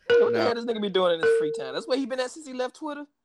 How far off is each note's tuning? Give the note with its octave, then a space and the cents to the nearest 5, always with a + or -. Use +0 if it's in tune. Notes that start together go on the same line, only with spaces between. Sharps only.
A#4 +30
A#4 -40